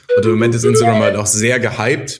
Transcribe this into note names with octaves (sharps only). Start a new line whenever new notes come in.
B4
F4
F4
G#4
A4
F5
E5
D5